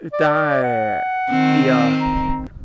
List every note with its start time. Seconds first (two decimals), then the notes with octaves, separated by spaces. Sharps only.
0.13 D5
0.64 F#5
1.30 D#3 C4
2.00 A#5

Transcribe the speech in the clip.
der øh, bliver